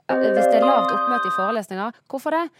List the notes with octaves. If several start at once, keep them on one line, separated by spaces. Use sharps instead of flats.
C4 G4 C5 D#5
D5 F5
C6 D#6
D#6 G6
D#6 G6